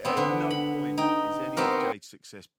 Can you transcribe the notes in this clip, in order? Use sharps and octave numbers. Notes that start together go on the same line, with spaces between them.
B3 C4
D3 B3
B5
D#4 G5
B3 C4 G4 A#4